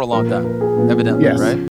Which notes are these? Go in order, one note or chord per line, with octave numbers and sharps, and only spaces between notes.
A#2 F3 A#4
B4
A#4
G#4
A#2 F3 B3
B3
C#4
C#3 F3 F4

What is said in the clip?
a long time, evidently, Yes. right?